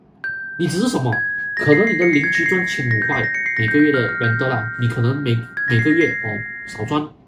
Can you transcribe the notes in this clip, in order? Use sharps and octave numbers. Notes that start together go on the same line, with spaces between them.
G6
G#6
A#6
A#6
C7
C7
C#7
C7
G#6
A#6
C7
A#6
G6
C7
A#6
C#7
C7
A#6
G6
G6
F6
F6
G6
G#6
A#6
C7
A#6
C7